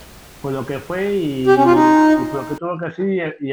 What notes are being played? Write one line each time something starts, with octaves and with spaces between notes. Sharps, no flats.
G4
C#4
F4
D#4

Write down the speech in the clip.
por lo que fue y, y por lo que tuvo que hacer, y, a- y